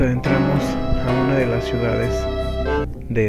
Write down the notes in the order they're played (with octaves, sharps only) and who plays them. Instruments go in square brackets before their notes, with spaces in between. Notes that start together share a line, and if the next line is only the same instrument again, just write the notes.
[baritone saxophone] G#2 [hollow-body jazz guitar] F#3 C#4 D4 [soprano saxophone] E5
[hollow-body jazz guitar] C3 [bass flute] B3
[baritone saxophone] G2 [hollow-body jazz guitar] A#3 D#4 F#4 [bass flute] D#5 [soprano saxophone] E5
[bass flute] G4
[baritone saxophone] D3 [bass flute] A4 [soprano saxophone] C5